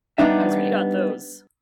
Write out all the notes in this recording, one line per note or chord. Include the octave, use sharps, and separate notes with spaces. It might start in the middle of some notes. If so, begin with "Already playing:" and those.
G3 B3 D4 D#4 E5